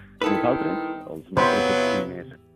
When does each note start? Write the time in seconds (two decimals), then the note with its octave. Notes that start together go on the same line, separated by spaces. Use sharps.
0.22 D#3 C4 E4 A4 B4
1.37 C3 F3 F#3 B3 E4 C5 B5